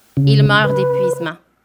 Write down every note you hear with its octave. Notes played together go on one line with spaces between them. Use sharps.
C#3
B4